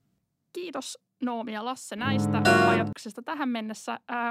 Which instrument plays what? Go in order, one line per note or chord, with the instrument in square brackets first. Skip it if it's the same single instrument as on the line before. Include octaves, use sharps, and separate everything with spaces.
[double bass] G#2 D3
[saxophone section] F#3 A#3 F4 [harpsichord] F#4 C#5 E5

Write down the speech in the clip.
Kiitos Noomi ja Lasse näistä ajatuksista tähän mennessä.